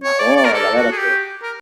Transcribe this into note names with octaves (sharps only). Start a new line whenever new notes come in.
C#5
D5
D5
A#4
A4
F#4
G#4
G4
A#4